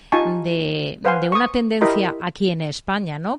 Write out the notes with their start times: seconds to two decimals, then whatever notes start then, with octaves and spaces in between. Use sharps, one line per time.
0.12 D#4 F4 G4 G#5 A5 C#6
1.05 B4 C5 F5 F#5 G#5 C6
1.32 C#6 D#6
1.81 E4 G4 A#4 D#5 B5 C6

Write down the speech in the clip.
de, de, una tendencia aquí en España, ¿no?